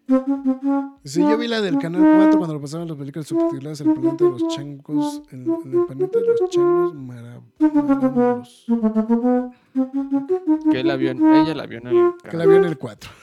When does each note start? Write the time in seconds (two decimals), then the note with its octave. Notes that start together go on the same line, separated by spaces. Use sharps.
0.09 C4
0.27 C#4
0.45 C4
0.63 C#4
1.16 D4
1.70 C#4
1.97 D#4
3.31 E4
3.84 D#4
4.03 E4
4.20 F4
4.38 E4
4.92 D4
5.46 E4
5.73 F4
5.99 F#4
6.13 A#4
6.27 A#4
6.40 F#4
6.53 F4
7.60 D#4
7.74 D4
7.88 C#4
8.01 C4
8.14 B3
8.68 A#3
8.82 A3
8.95 A3
9.08 A#3
9.22 B3
9.75 C4
9.93 C#4
10.11 C#4
10.29 F#4
10.47 D#4
10.65 D#4
10.83 E4
11.01 E4
11.19 D#4
11.90 F4
12.44 G4